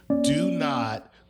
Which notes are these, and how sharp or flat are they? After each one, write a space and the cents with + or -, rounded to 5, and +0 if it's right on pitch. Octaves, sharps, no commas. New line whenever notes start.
A#3 +40 C#4 +0 D5 +0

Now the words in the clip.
do not